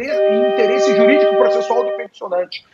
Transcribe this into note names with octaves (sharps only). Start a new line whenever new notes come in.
G4 D#5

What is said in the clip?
e interesse jurídico processual do peticionante.